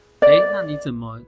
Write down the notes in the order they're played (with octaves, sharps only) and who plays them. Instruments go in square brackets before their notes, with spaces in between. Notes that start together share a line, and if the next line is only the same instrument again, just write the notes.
[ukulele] D5